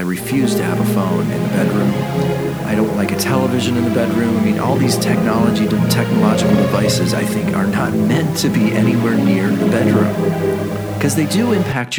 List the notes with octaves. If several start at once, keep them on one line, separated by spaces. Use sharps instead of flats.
A#2 G#3 G4
A#2 G#3
E2 C3 F3 G#3
E2 C#3 F3 G#4
F2 E3 G#3
G2 G3 F4
G2 G3 E4
G2 E3 G3
A#2 F3 G#3 G4
F2 E3 G#3 G#4
A#2 F3 G#3 A#4
F2 C3 F3 G#3 C#5
A#2 G#3 C5
F2 E3 G3
G2 E3 G3
A#2 F3 G#3 E4
A#2 G3 C#4
G#2 F3 G#3 E4
G2 E3 G#3 G4
G#2 G3
G#2 G3 G#4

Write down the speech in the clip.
refuse to have a phone in the bedroom. I don't like a television in the bedroom. I mean, all these technology technological devices I think are not meant to be anywhere near the bedroom because they do impact